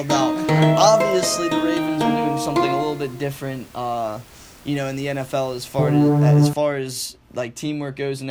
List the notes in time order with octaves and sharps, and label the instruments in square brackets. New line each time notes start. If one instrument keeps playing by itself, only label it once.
[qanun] D#4
D#3
E5
C5
D#5
D#4
G5
A#3
F4
[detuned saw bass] D3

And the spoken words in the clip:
about." Obviously, the Ravens are doing something a little bit different. Uh, you know, in the NFL as far as as far as like teamwork goes and